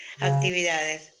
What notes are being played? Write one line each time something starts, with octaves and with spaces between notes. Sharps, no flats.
C#3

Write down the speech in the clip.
actividades.